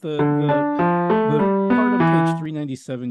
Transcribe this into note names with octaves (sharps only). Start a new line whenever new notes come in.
D3
D4
F3
A3
G3
B3
E3